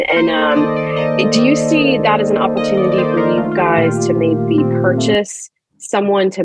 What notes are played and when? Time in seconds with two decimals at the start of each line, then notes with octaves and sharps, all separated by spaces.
0.09 A#4
0.16 A#3 C5
0.36 A4
0.51 D5
0.56 D#3 D#5
0.76 D5
0.96 A#3 D#5
1.37 D#3
1.76 A#3
2.17 D#3
2.57 A#3 D#5
2.77 D5
2.92 D5
2.98 D#3 C5
3.17 A#4
3.37 A3 F4
3.51 F4
3.57 G4
3.77 A#2 F4
4.17 A#2
4.58 C4
4.97 A3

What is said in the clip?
And um, do you see that as an opportunity for you guys to maybe purchase someone to